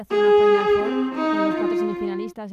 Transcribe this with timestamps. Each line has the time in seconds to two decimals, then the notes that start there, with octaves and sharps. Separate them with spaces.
0.11 G#4
0.84 C4
1.15 D#4
1.55 F4